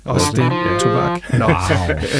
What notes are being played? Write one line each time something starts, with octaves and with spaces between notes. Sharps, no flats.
D#4
D3 D4
E3 D4
F3 D#4
E4
F4
G4
G#4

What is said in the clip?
Ja, også det. Ja. Tobak. Nå. Wow.